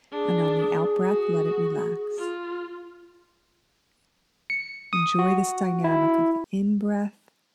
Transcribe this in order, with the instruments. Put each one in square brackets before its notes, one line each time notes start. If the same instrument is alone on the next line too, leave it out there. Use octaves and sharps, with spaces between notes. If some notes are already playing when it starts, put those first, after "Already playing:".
[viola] D4 [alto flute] G#4
[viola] F#4
F4
[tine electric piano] C#7
D#6
F#4
E4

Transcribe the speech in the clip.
And on the out breath, let it relax. Enjoy this dynamic of the in breath,